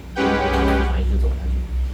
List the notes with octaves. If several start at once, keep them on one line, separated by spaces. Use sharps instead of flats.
G#3 C#4 G4 B4 F#5 G5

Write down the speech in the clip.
这个路上就想一直走下去。